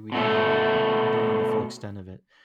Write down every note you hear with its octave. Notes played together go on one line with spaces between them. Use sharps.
B2 A3